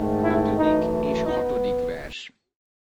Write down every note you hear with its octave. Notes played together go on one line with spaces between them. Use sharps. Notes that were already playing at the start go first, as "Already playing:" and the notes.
Already playing: G#2 D#3 A3
E4
F#2 E3 A3 D#4
B3 D#4